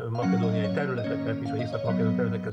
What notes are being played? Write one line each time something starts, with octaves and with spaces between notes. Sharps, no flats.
F5
F#3 A#3 C#4 F#5
D#5
C#5
D#5
D#3 A#3 C#4 C#5
F5
D#5
C#5
F#3 B3 D#5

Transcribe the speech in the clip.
makedóniai területeket is, vagy észak-makedóniai területeket